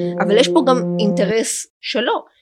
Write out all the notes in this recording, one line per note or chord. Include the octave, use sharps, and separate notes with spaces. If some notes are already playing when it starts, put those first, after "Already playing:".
Already playing: F3
F3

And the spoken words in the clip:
אבל יש פה גם אינטרס שלו.